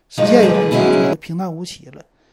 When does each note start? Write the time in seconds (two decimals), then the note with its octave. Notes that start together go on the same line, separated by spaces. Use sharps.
0.17 G2 F3 G#3 D4 D#4
0.40 G#2 D3 G#4 B4
0.71 F#3 G#3 C#4 E4 G#4